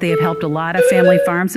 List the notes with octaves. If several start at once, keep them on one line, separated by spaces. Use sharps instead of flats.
A4
B4
C5
B4
C#5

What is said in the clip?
they have helped a lot of family farms